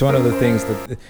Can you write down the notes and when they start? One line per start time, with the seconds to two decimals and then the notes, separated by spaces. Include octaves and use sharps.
0.09 F#2 A#4
0.32 C5
0.44 F3